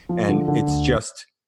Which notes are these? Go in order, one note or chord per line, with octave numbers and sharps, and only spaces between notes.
F3
D3
D3
D2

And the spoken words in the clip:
and it's just